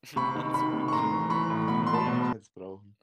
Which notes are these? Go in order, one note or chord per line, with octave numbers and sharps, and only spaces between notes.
C3 B5 C#6
D#3
D#3 B5 C#6
C3
C#6
A2 A#5 C6
E3
E3 B5 C#6
A2
B2 B5 C#6
B2 C6
A5 B5
B2